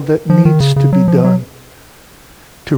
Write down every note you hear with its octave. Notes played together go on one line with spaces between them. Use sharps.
F3
D#3
C#3
C#3
F#3
F3
F#3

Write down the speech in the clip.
that needs to be done to